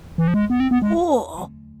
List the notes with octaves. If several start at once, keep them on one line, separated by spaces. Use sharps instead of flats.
E3
F3
G#3
B3
C4
B3
G#3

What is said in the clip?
おお、